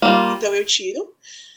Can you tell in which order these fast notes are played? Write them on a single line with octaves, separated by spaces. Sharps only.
A#3 G3 F4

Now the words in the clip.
então eu tiro.